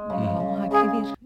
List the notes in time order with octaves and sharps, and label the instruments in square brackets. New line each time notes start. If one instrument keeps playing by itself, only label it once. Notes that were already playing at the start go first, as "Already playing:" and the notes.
Already playing: [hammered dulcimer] G#3
C#3
C#3
[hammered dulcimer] C#3 [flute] G#4